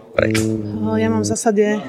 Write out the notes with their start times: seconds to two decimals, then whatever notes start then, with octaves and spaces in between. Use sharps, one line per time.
0.19 A2
0.58 G#2